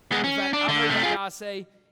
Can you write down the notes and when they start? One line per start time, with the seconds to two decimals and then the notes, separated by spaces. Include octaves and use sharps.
0.12 G#3 B3
0.24 C#4
0.53 D4
0.68 D3
0.89 C3 A3
1.03 F4 G#4